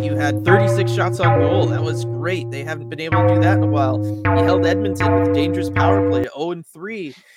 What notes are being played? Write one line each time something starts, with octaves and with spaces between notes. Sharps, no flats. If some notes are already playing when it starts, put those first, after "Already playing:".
Already playing: G#2
A#2
A#2
G2
G#2
A#2
G#2
G2
G2
G2